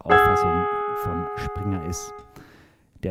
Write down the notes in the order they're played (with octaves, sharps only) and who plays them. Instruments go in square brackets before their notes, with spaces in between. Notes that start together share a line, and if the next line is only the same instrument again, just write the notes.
[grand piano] G#4 F#5 E6 G#6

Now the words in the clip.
Auffassung von Springer ist. Der